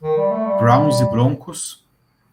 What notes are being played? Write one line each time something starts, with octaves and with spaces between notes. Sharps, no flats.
D#3
G3
A3
G3